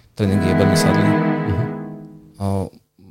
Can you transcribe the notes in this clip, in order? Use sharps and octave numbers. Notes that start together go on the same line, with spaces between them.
D#3 E3 G#3 B3 E4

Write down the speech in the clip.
Tréningy je veľmi sadli. Uh,